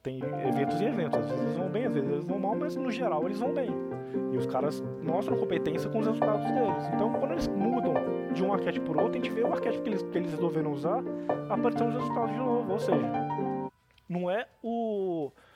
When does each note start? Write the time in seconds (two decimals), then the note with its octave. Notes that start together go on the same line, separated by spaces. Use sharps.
0.21 D3 C5
0.33 F5
0.45 A#3 D4 G5
0.56 F5
0.67 D3 F5
0.91 A#3 D4
1.13 D3 D5
1.30 C5
1.37 A#3 D4
1.45 A#4
1.60 D3
1.83 A#3 D4
2.06 F3
2.29 C4
2.52 F3 C5
2.76 C4
2.99 F3
3.21 C4
3.45 F3 A#4
3.68 C4 G4
3.91 C3 G4
4.14 G3 C4
4.37 C3 A#4
4.60 G3 C4
4.84 C3
5.06 G3 C4
5.29 C3 A#4
5.52 G3 C4
5.75 D3 C5
5.99 A#3 D4
6.21 D3 D5
6.34 F5
6.45 A#3 D4 G5
6.56 G5
6.68 D3 A#5
6.76 G5
6.84 F5
6.92 A#3 D4 G5
7.14 D3 D5
7.29 C5
7.37 A#3 D4
7.45 G4
7.60 F3 G5
7.72 F5
7.83 C4 C5
7.95 D5
8.02 G4
8.06 F3 A#4
8.30 C4
8.42 C5
8.52 F3 A#4
8.75 C4
8.98 F3 D5
9.22 C4 C5
9.45 F3 D5
9.53 C5
9.61 A#4
9.67 D4 C5
9.91 F3 A#4
10.15 D4
10.37 F3 A#4
10.60 D4
10.83 F3
11.06 D4
11.29 D3 D5
11.53 A#3 D4
11.76 D3 F5
11.99 A#3 D4 C6
12.10 A#5
12.22 D3 G5
12.45 A#3 D4
12.68 D3 A#4
12.81 C5
12.91 A#3 D4 D5
13.03 F5
13.14 D3 G5
13.30 A#5
13.38 G3 C4
13.46 G5